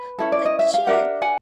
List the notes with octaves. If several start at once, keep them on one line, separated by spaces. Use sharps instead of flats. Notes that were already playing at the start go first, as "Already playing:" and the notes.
Already playing: B4
C#4 E4 A4
D5
D#5
E5
F5
D4 G4 A#4 E5 F#5
F#5 G#5